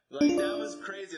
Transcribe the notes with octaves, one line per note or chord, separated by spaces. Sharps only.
D4
F4
D5